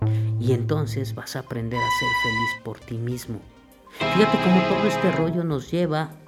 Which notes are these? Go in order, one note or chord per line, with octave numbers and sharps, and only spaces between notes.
A2
B5
B2 D#3 G3 C4 E4 G#4 C5 E5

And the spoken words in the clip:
Y entonces vas a aprender a ser feliz por ti mismo. Fíjate cómo todo este rollo nos lleva